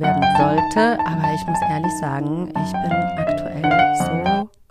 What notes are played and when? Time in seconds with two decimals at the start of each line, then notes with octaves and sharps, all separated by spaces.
0.03 F#2 F#5
0.22 G5
0.35 A5
0.40 D#3 G#5
0.58 A5
0.76 D#3 A#5
0.99 A5
1.12 F#2
1.24 A5
1.48 F#2 G#5
1.54 A5
1.62 G#5
1.84 D#3 A5
2.20 D#3
2.55 F#2 A5
2.74 G5
2.91 F2 F5
3.18 D#5
3.27 D3 E5
3.64 D3 F#5
3.71 F5
3.79 F#5
4.00 F2
4.26 G5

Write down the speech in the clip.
werden sollte. Aber ich muss ehrlich sagen, ich bin aktuell so